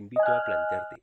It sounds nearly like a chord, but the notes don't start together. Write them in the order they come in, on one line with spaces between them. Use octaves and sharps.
D#5 G#5 F#6 F6